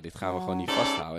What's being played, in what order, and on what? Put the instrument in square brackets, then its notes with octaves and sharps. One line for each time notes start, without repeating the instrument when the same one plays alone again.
[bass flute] F#3
[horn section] G#2 C3 D5 [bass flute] C#4 [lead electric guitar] A4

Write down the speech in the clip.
dit gaan we gewoon niet vasthouden.